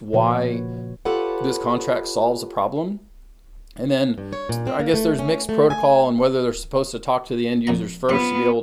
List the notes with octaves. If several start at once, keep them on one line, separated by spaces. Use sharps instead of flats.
A#2 C#3 F3 F#4 B4 C#5
F4 G4 A4 B4 C#5 F#5
G2
C#5
A#2
C4
A#3
A3
C#4
A3
G#5
F2 A#2 A#5
F#2 B3 C4 F4